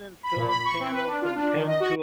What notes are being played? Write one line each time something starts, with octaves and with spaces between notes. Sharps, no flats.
B5
A#2
B5
C#6
C4
B4
D4
F4
D4
D#3
D#5
F#4